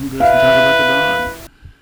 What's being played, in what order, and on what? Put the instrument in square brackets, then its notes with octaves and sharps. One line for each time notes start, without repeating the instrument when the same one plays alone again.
[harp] E4 E5 [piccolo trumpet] B4 [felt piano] F5